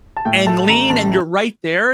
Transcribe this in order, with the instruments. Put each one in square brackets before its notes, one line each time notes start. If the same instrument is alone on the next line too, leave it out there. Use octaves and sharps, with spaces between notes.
[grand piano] A5
A2 G5
A3 A5
A1 A#5
A1 A5